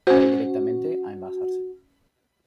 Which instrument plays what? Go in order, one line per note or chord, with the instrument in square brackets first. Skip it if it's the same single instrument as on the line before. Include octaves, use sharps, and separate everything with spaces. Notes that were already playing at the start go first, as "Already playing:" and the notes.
[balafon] C#4 C5 [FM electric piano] F#4